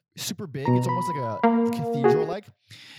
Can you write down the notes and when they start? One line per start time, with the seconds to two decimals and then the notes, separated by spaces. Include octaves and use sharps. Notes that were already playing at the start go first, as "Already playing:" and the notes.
0.65 B2 A#5
0.89 B5
1.43 A#3
2.04 F#4 G#4